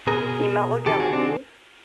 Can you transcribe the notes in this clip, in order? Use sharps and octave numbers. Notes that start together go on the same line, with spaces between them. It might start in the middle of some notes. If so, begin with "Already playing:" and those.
B2 G#4 A#4
C3 D#3 G4 A4
F#4 G#4
C4 D4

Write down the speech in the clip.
Il m'a regardé,